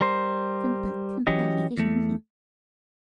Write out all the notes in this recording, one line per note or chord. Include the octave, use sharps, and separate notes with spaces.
G3 A#4 C5
E3 F#3 C#4 G4 D#5
E2 A3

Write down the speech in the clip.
根本看不到一个人影。